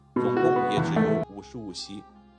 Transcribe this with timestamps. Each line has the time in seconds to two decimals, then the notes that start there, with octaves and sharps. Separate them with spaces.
0.16 B2
0.37 F#4
0.56 B3
0.77 E2
0.96 A3